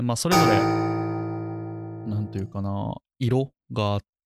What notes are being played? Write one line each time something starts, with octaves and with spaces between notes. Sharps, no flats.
A1 D#3 D#5 F#5 G5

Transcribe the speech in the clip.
まあそれぞれ、なんというかな、色が、